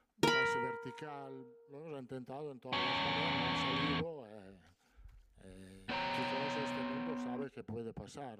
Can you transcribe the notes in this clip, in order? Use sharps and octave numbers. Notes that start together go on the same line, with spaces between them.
A#4 B5
E2 C#4
B3 D4 C5 C#5 G5 A#5